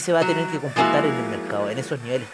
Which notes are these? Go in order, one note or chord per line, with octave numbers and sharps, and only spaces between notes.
F#3
F3 G#3 A#3 B3 E4 F#4